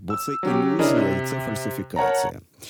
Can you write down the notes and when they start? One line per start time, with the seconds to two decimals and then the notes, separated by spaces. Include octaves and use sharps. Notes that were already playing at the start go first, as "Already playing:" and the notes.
0.10 E6
0.43 F#3 C#4 G4
0.79 C#4 D4 E4 G#4 A#4 D#5
0.97 C3
1.96 A#4 C#5 F#5 A5 A#5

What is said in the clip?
бо це ілюзія і це фальсифікація.